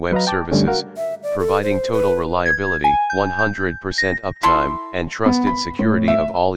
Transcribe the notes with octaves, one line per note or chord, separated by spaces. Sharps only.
F#3 B4 D#5 F5 A#5
G5 A5 D6
G2 D3 G3 A3 C#4
F#4 A#4 F5 F#5
E5
D5
A4
C5
B4
G#6
G#5
G6
G6
A#6
E4 A4 C6
B3
B5
A2
E5